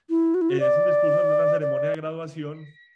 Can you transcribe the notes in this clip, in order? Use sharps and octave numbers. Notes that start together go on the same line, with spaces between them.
E4
F#4
E4
F#4
D5
D5